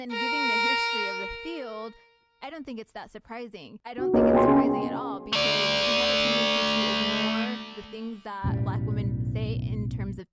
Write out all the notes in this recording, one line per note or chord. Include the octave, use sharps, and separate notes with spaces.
A#4
F#4
C#2 A#3
B2 G5 G#5 C6
C#3
A3 D5
B1 F#2 A2 G3